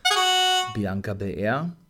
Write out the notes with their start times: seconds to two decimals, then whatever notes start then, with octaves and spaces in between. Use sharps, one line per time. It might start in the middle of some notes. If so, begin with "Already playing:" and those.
0.05 F#5
0.10 G#4
0.16 F#4